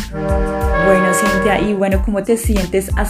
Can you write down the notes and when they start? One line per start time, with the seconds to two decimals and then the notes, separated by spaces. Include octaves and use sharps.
0.12 D#3 G3
0.74 C#5